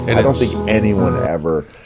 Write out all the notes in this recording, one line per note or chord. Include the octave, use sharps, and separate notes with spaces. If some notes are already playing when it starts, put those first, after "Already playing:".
Already playing: E2 B2
E2
E2
G#3
B2
B2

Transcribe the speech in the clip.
It I don't is. think anyone ever